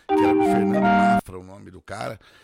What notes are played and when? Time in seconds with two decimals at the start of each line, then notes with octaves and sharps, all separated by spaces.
0.09 D#4 G4 G5
0.17 A#5
0.24 G5
0.38 G5
0.45 G3 F5
0.74 G3 D#5
0.82 A#3 F5